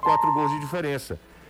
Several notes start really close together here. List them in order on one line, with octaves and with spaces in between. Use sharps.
C6 A5 A#5